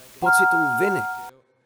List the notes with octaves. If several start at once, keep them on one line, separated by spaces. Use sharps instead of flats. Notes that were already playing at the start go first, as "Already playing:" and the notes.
F#5 A#5 F6